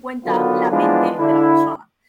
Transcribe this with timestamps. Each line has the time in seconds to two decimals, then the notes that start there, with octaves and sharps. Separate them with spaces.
0.24 D3 D#3 F#3 B3 F4 F#4
0.70 E3 F3 G#3 B3 D4 F4
1.17 D3 E4